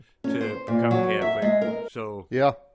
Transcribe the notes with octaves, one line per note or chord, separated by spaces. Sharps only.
C#4
C5
A#2
F#3
E5
G#3
A#4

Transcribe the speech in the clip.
to become Catholic. So, Yeah,